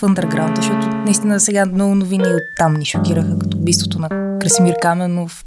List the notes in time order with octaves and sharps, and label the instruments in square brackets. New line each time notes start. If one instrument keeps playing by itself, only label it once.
[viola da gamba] C#3 A3
[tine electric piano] A#4 B4 C#5 G#6
A6
G2 E3 F#3 G#3
G3
A#4 F5